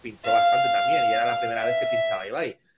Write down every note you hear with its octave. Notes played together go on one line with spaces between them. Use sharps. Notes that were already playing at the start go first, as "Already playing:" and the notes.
F5
E5
E5